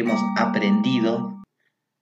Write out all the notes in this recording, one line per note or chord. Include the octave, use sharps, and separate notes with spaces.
G3 A#3 A#5 D6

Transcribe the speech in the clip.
hemos aprendido,